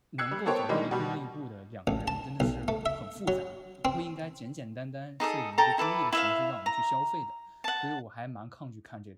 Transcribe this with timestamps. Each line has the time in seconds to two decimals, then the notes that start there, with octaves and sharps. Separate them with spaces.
0.18 E6 F#6 G#6 C7 C#7
0.31 G3
0.45 A#3 B3 A4 C5 C#5 G5
0.69 D#3 E3 G3 G#3 D4 D#4
0.91 B2 G3
1.87 A1
2.08 A5
2.40 B1
2.68 A3
2.86 E5
3.28 F#3
3.85 C4
5.20 D#4 G#4 A4 D#6
5.58 A4 G5 A#5
5.78 E4 A4 B4 D6
6.13 E4 E5 F5
6.66 A#5
7.64 F#5 A5